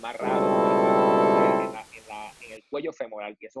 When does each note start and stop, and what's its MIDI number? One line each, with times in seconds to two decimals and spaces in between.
0.22 1.74 37
0.22 1.74 47
0.22 1.74 55
0.22 1.74 60
0.22 1.74 64
0.22 1.74 69